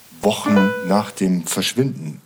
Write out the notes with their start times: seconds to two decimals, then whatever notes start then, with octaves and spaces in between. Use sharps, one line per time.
0.46 D4
0.51 A3
0.56 B4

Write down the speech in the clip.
Wochen nach dem Verschwinden.